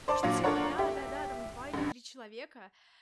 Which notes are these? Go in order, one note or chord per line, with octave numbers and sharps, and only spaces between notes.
C5 D5 A5 C6 D6
A#2 F#3 A#3 D4 F4
D4 F4 A4 A#4 C#5 F#5
G4 E5
A1 G2